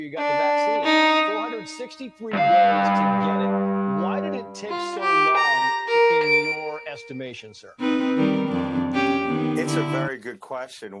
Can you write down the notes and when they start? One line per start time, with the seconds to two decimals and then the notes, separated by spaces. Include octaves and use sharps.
0.17 D4
0.84 D#4
2.33 G2 F5
4.69 F4
5.00 G4
5.38 A#5
5.88 A#4
6.24 D7
7.80 C4 D#4 B4
8.17 D#3 G3 A#4
8.49 F2 D4
8.94 C#4 G4
9.25 D#3 B3
9.64 D3 E4